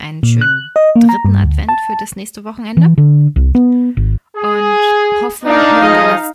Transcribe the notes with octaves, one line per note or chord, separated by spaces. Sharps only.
A#2
F#6
D#5
A#3
A#5
G2
D2
A5
E3
D3
C2
B3
G#1
G#4
D4 D#4 F5
F3 G#4 D#5